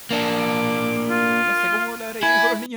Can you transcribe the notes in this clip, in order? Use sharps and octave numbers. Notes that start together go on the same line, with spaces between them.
A#3 D4
D6
F4
E4 G#5